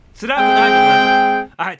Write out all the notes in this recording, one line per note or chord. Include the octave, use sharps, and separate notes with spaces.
G#3 C4 G#4 G5